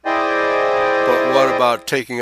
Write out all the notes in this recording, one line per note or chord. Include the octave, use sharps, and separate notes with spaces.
E4 G#4 C5 D5 D#5 G5